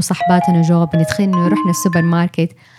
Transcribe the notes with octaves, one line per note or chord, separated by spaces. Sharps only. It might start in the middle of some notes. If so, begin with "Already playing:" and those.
F5
G#5
D#5
C6
D#4
C6
A6